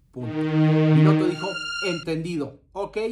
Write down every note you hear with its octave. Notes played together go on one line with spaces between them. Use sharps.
D#3
F6